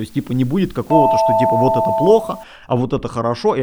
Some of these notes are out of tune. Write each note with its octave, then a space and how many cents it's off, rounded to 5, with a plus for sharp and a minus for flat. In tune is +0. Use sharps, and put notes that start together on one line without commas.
E5 +0 A5 +15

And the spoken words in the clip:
есть типа не будет какого-то, что типа вот это плохо, а вот это хорошо, и